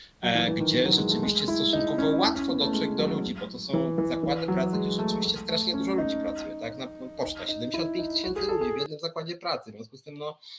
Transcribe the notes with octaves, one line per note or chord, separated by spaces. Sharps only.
F#3
E3
E3
D#3
D#3
F#3
G#3
A3
G#3
E4
D#4
C#4
E4
C#4
B3
A3
G#3
F#3
E3
E3
E3
F#3
G#3
A3
A3
A3
C#4
D#4
D#4
D#4
E4
D#4
F#4
G#4
A4
G#4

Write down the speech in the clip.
e, gdzie rzeczywiście stosunkowo łatwo dotrzeć do ludzi, bo to są zakłady pracy, gdzie rzeczywiście strasznie dużo ludzi pracuje, tak? Na, no, poczta 75 tysięcy ludzi w jednym zakładzie pracy, w związku z tym no,